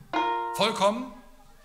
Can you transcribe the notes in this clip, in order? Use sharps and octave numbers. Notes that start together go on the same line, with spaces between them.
F4 A#4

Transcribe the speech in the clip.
vollkommen,